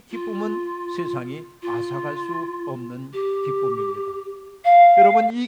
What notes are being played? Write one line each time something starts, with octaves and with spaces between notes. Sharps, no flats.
F4
F4
G4
F5